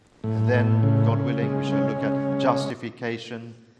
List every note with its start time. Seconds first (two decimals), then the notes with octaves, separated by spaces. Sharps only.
0.24 A2
0.53 A2
0.83 C#3
1.13 C#3
1.42 G#3
1.72 G#3 C#4
2.02 C#3
2.32 G#3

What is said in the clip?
And then, God willing, we shall look at justification